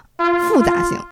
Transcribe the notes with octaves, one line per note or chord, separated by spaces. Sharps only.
F4
F4